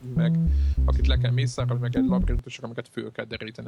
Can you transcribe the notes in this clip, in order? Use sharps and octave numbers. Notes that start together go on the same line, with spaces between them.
E3
C#2
C2
C2
B2
B2
C4
F#3
E1